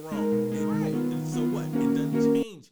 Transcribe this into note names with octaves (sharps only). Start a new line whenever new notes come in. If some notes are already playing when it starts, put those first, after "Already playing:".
G#3 D#4 A#4
B2
G#3 D#4 A#4
D#3
F#3 B3 F4
D#3
F#3 B3 F4
D#3
A#3 C#4 F#4 A#4
D#3
A#3 C#4 F#4 A#4